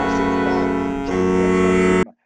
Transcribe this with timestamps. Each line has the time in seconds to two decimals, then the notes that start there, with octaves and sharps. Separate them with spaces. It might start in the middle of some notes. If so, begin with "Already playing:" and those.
Already playing: F#2 C#3 A3 F#4 B4
1.07 F#2 F#3 A3